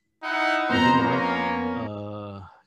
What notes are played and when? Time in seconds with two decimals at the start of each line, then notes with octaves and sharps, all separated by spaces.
0.24 D#4 E4 F#5
0.70 F2 B3 C5 A#5
1.00 A#3 C#4 A#4